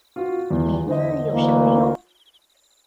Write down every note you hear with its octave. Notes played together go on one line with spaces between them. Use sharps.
F4 F#4
E2
D3 C5 D#5
D2 E3 A#3